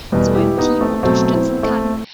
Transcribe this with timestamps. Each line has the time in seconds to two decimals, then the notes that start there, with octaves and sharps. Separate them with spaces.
0.12 E2 B2 G3 B4 D#5
0.35 E4 G4
0.58 B3 D#4
0.80 A3 C4
1.03 B2 F#3 A3 C4
1.33 C4 E4
1.63 A3 C4